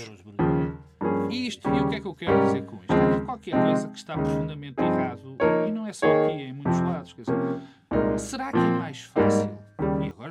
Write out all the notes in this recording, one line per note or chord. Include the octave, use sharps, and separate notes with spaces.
D#2 C#3 F3
G2 F3 A#3 C#4 G#4
D#2 C#3 G3 C#4 G4
G#2 G3 C#4 G4 A#4
D#2 C#3 F3 G#3 C4
C3 F3 G#3 C4 D#4
D#2 C#3 G#3 D#4
G2 F3 C4 D#4 G#4
F3 A#3 D#4 A#4 C#5
D#3 A#3 D#4 G#4 C#5
F2 C3 F3 C4
C3 F3 A#3 C#4
C2 A#2 G#3 D#4 A#4
A#2 F3 C4
G#2 G3 A#3 D#4
D#2 C#3 G3